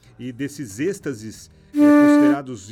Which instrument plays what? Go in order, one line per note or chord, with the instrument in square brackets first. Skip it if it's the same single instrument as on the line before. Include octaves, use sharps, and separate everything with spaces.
[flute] D4